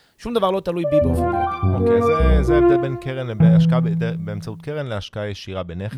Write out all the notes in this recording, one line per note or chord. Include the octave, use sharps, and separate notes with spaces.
D5
E2
F4
G5
D6
F#2
A#3
D6
B1
F4
E3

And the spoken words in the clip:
שום דבר לא תלוי בי באופן בלעדי. אוקיי, אז זה ההבדל בין קרן, השקעה באמצעות קרן להשקעה ישירה בנכס.